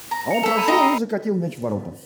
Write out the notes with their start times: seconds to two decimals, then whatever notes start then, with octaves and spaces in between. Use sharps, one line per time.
0.11 A#5
0.31 C#7 F7
0.43 A4 E5
0.56 A#5 B5 D#7
0.68 D#4 G4 D#5
0.82 C7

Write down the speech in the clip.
А он прошел и закатил мяч в ворота.